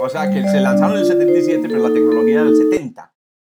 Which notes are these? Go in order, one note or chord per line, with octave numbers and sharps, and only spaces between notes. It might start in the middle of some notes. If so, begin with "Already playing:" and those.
Already playing: C5
G3
G3 D5
D4
F4
D#4 C5
A#3
A4
D#4
A#3 A4
D#4